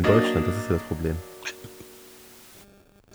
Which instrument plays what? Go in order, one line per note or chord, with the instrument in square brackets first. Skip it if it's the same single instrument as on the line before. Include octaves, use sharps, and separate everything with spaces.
[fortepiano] F#3 A#3 D4 D#5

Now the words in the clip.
in Deutschland, das ist ja das Problem.